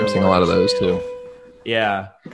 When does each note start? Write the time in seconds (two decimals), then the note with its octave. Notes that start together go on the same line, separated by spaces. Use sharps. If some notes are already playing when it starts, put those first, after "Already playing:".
Already playing: C5
0.44 B4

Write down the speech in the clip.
I'm seeing a lot of those too. Yeah,